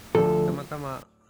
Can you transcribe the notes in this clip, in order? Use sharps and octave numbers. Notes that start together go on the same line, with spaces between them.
D2 D3 F3 A4